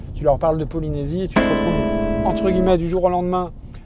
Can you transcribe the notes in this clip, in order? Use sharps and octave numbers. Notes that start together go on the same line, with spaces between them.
G#3 A3 C4 D4 E4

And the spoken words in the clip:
tu leur parles de Polynésie, et tu te retrouves, entre guillemets, du jour au lendemain